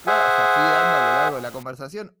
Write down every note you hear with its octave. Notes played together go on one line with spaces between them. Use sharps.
G#4 C5 E5 F#5 G#5